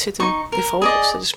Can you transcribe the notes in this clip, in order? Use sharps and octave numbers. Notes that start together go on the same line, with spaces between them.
D#4 C#6
A#4
G#4 D5 D#5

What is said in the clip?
zit in de vogels, dat is